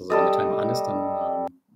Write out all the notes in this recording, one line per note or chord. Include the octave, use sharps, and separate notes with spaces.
G3 A4 D#5